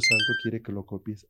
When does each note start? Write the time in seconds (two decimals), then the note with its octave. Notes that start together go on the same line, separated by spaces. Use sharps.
0.03 C7
0.11 E7
0.19 G6